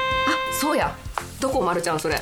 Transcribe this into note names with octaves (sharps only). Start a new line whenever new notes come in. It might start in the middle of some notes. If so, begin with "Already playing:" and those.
Already playing: C5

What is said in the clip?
あそうやどこまるちゃんそれ？